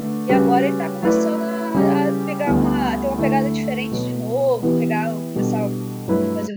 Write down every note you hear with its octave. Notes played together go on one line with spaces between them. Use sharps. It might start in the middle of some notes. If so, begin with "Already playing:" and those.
Already playing: D3 A3 D4 B4
C#3 G3 C#4 F#4 B4
F#3 A3 E4 B4 D5
C#3 G3 C#4 G4 D5
D2 D3 G3 B3 E4
D3 A3 E4 A4
B2 F#3 B3
E3 B3 E4 G4 B4
B2 G3 D4 A4
G2 F#3 A3 E4 B4